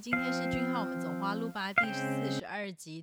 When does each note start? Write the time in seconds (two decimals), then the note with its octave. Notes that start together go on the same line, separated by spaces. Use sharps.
0.13 F3 C4 F5
1.78 F5
1.82 C#3 G#3 C4 G5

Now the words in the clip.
今天是俊浩，我们走花路吧第四十二集。